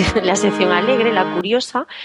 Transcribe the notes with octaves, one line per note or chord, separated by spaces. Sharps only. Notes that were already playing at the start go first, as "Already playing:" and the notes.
Already playing: F#3 A#3 D#4
D#3 G#3 D#4 G#4